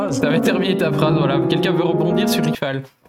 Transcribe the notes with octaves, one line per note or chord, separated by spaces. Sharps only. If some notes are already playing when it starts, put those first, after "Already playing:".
Already playing: C4 C#4
B3
A#3
A3
G3
D3
D#3
E3
F3
F#3
E3
F3
G#3
A#3
B3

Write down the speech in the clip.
T'avais terminé ta phrase, voilà. Quelqu'un veut rebondir sur Rifal.